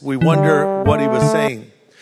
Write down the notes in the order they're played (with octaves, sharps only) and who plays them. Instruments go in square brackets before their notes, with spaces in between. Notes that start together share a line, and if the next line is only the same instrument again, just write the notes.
[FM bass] E3
[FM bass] D3 [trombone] G3
[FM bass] G2 [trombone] A3
[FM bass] D3